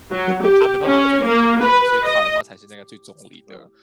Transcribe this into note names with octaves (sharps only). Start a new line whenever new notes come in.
F#3
G4
C#4
A#3
B4
D#5